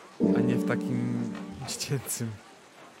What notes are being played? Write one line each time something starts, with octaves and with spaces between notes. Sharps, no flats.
F#3 G3 A3 D4 A#4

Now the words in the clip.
a nie w takim dziecięcym.